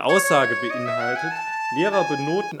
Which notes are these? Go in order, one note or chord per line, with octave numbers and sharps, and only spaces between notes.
C#5
C#5
D#5
E5
F#5
G#5
A5
G#5